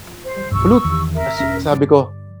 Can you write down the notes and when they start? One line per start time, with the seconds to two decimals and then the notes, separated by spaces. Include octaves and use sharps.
0.25 C5
0.51 B1 G2 C#6 E6
0.85 E2 D#3
1.14 A#4 E5
1.40 E1 C#4